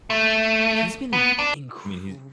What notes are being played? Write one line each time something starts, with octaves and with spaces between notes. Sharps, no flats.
A3
B3
D4